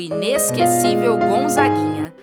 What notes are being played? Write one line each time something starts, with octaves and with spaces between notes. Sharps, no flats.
G#3 D5
D#5
B2
F4 F5
G#3 F4 F5
G#3 F4 F5
G#2 G#4 G#5